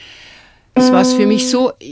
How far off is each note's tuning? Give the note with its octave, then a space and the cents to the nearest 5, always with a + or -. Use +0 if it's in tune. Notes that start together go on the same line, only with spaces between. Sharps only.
B3 +45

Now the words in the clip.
Das war es für mich so,